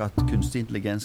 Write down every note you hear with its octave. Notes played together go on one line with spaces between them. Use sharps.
C2 B2 D4